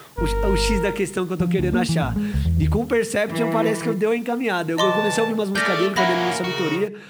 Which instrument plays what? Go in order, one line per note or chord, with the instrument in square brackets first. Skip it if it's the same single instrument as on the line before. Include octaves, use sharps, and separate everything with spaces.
[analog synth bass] G1 [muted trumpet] A#4
[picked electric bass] F3
D2
A#3
E3
A1
G#3
C#2
E2
D#2
[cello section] E3
[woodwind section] G2 C3 E3 [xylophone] D#5 C6 D6 [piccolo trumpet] A5
[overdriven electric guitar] A3 [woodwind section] G#4 F6 [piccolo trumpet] D5 [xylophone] G6 A#6
[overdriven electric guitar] A#3 C#4 [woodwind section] F#4 F#5 [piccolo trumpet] A#4 [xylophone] E5 B5 A#6
[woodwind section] D#2 C#3 [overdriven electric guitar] F#4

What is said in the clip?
o, o X da questão que eu tô querendo achar. E com o Perception parece que eu dei uma encaminhada. Eu, eu comecei a ouvir umas músicas dele quando ele lançou a mentoria.